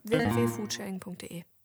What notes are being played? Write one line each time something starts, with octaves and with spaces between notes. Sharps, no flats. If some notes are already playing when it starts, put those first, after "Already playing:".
D#3
A#3
G#2
A#2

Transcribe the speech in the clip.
www.foodsharing.de.